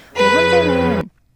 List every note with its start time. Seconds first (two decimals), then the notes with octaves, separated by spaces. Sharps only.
0.16 F2 C#3 B4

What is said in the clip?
근데 현재는